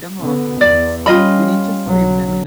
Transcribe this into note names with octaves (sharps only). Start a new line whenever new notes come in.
D3 B3
E2 D5
G3 C#4 F4 D#5 B5
B1 F#3